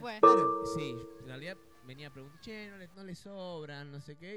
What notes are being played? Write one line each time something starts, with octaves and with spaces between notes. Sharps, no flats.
E4 A4 A#4 C#5 A#5 D6